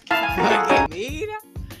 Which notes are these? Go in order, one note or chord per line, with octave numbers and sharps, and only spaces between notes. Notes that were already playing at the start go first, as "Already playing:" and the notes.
E4 F5 A5
G#5
F#4 A#4
F4 G#4 A4 F#5
C#4 D#4 F#4 C#5 G#5 A#5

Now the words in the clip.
Porque mira.